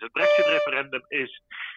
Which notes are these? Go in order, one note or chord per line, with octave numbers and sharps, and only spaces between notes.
D5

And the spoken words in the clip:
het Brexit-referendum is